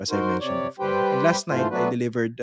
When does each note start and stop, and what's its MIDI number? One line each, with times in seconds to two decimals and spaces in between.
0.10 0.37 63
0.10 0.37 66
0.10 0.37 70
0.10 0.37 72
0.40 0.67 48
0.40 0.67 73
0.40 0.67 74
0.79 1.36 55
0.79 1.36 67
0.79 1.36 71
0.79 1.36 72
0.79 1.36 79
1.50 1.67 44
1.50 1.67 52
1.50 1.67 57
1.50 1.67 65
1.50 1.67 72
1.70 1.89 54
1.70 1.89 57
1.70 1.89 59
1.70 1.89 62
1.70 1.89 66
1.70 1.89 71